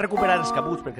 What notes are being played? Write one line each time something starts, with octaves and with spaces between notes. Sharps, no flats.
A#3 C#4 F#4 F#5 D6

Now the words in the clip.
recuperar els cabuts, perquè